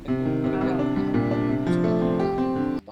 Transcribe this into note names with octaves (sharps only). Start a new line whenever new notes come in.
C3
D#3
C3
C3
D4
G3
A#2
D4
C3
F3
A3
C4
G4
C4
D3